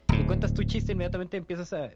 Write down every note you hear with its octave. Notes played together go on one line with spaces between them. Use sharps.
D1 G#2